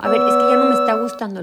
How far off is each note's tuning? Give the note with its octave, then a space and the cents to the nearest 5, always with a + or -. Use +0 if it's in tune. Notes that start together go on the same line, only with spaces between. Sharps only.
B3 +0 C#5 +45 E6 +0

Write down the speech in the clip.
a ver, es que ya no me está gustando